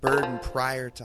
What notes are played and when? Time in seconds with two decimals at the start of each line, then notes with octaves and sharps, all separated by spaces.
0.07 G3
0.12 A#3
0.18 G3
0.23 F3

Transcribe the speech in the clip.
burden prior to